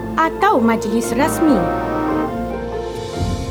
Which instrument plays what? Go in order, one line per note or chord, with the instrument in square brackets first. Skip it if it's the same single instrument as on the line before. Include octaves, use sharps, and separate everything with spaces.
[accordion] D#3 F#3 G3 A#3 C4 D#4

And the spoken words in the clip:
atau majlis rasmi.